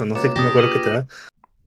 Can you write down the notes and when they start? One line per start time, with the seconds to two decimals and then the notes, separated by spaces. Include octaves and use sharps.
0.15 C#2 A#3 F#4 D6
0.36 D4 G4 G#4 D6 D#6 A#6
0.58 F4 G#4 B4 D#7 F#7